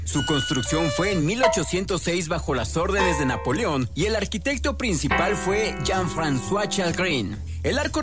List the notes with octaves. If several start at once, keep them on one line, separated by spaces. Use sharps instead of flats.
F#6
D5
E5 A#5 B5 B6 C7
A#4 C5 A5 A#5
G3 E4 F#4 G4 C5